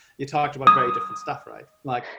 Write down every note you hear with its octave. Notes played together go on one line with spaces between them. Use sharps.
D#6